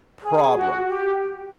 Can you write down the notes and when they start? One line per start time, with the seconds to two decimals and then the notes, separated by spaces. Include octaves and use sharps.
0.22 G#4
0.56 F#4
0.88 G4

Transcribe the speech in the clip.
problem.